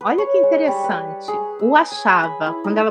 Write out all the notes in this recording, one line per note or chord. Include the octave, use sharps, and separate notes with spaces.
B4
C#5
G#3
G3
B4
G#4
E6
G#5
B5
E4
D#4